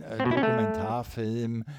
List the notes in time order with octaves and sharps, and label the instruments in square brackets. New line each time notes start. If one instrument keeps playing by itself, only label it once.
[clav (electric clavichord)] C4
B2
E4
C#4
A3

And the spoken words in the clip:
äh, Dokumentarfilm,